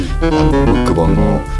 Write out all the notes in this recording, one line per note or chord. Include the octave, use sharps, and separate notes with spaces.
E3
D#3
C#3
A#2
B2
G2
G#2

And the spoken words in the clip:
うん、あのムック本の